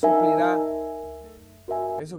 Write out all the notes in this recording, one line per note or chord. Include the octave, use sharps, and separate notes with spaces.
D#4 A#4 E5 G#5
F#4 A#4 E5 G#5